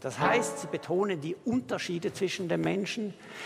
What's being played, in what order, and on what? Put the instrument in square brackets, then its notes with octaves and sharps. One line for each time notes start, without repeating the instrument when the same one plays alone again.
[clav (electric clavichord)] D3 F3 A3 C#4